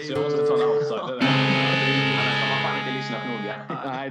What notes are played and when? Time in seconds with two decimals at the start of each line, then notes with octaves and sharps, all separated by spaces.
0.15 D3
1.22 C#3 G#3 C4 A4 B4